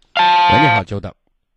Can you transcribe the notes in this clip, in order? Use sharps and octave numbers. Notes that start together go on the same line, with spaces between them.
F5 A5